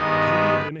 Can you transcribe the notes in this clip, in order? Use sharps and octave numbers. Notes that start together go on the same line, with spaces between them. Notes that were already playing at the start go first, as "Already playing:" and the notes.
Already playing: G2 D#3 G#3 B3 D#4
B4